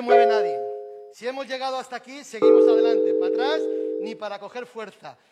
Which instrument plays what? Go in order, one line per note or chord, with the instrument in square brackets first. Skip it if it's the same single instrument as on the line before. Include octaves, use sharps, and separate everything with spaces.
[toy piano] G#4 C5 F5
[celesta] D#4 G4 A4 B4